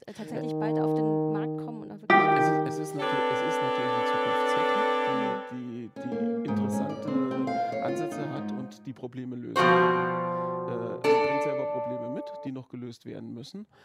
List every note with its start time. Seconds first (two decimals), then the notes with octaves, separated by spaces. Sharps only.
0.21 D#3
2.10 D#3 G4
3.00 C4 D4 A4 B4 C#5
5.96 C#4
6.12 A#3
6.48 G#2
6.72 C#4
6.89 D5
7.08 C4
7.31 C4
7.47 F5
7.72 C#5
7.88 F4
8.12 D#4
8.36 G#2
9.56 B2 F3 G3 F#4 C5
11.04 D4 A4